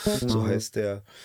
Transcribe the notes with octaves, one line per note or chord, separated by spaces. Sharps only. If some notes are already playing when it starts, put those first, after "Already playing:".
G#3
C3
B2
A2